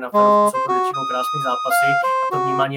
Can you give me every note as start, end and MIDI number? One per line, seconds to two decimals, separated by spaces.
0.13 0.48 56
0.54 0.66 72
0.68 0.90 66
0.94 1.69 87
1.70 2.01 77
2.03 2.29 72
2.31 2.63 66